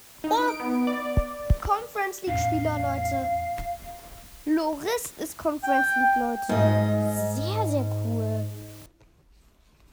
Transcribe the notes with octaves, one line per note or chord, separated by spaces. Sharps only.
D#4
D7
B3
D5
E2 A2 C#4 F5
G5
G#2 D#5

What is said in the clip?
Oh! Conference League Spieler, Leute. Loris ist Conference League, Leute. Sehr, sehr cool.